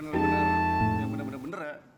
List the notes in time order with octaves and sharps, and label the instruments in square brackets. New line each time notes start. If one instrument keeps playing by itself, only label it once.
[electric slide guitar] F2 [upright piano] G#3 D#4 G4 [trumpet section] A3 A5
[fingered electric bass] A2